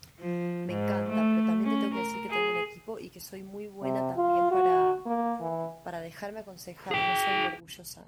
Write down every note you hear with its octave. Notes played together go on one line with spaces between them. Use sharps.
F3
G#2
A3
C#4
A#4
G#4
C3
F4
F#4
A#3
E3
G#4 G5